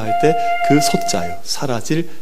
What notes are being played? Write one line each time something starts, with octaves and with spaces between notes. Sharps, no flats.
F5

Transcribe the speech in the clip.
할때그 소자요. 사라질